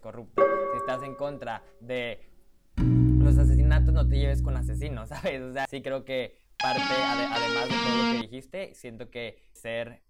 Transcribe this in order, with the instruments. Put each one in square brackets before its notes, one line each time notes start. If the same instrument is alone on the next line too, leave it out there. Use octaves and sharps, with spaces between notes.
[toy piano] G4 C#5
[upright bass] B1 C4
[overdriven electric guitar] G#5
C#4
A#4
A#3